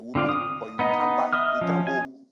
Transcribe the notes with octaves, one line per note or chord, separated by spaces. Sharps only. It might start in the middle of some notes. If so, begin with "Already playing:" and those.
D3 C4 F4 D5 F5
D#6
B3 D#4 D#5
D#5 E5 D#6 F6
F3 C#4
G#5